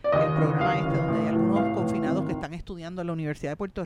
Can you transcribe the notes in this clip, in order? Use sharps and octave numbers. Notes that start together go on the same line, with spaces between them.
D5
D#2 D#5
C#3 E3
D#2 F5
C#3 E3
A1
A2 E3
A1 F5
A2 E3
G#1
D#3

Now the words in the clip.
el programa este, donde hay algunos confinados que están estudiando en la Universidad de Puerto